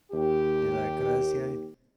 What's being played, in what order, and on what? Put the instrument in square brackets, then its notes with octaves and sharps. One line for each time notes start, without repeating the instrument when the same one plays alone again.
[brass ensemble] D#2 G4